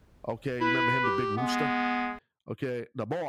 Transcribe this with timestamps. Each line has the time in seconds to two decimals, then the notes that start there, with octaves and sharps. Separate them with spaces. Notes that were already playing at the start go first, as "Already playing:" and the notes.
0.61 E4 B4
1.04 G4
1.37 G#3 B3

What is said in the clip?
Okay, you remember him, the big rooster? Okay, the boy.